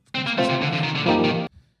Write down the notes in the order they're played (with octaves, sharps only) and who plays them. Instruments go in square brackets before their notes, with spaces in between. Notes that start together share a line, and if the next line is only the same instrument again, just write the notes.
[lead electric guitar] C4
A#3
[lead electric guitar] A3 [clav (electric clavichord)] C4 F4 C5 F5
[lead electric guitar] C3
D3
D3
D#3
D3
[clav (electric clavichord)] F3 A#3 D#4 G4 [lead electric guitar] G3
[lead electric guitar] D#3